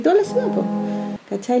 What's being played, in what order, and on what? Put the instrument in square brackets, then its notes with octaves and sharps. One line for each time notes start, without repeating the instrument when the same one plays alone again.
[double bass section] E3 G#3 C4